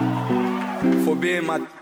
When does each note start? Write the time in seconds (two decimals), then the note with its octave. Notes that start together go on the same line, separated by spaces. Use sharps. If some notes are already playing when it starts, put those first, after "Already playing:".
Already playing: B2 F#3 C4 D#4 A4
0.30 G3 B3 F#4
0.82 F#3 C4 E4 G4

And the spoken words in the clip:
for being my